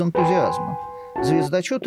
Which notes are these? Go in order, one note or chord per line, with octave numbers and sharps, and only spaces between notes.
B4 G5 G#5 C6
C#4 F#4 A5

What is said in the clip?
энтузиазма. Звездочет